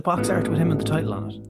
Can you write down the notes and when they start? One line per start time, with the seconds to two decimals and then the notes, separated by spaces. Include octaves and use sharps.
0.17 A1 G#2 B3 F4